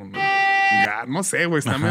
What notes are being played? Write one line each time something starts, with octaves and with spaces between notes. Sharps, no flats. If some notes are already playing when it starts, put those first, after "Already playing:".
G4